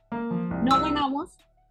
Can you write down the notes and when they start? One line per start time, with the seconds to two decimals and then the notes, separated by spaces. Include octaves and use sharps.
0.12 A#3
0.31 F3
0.51 C2
0.70 C2 E6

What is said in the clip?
No ganamos